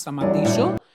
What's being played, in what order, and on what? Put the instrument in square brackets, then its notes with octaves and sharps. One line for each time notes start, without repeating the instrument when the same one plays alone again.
[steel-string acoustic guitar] F#2 [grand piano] E3 G3 D4 F#4
[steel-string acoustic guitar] A2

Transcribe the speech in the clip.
σταματήσω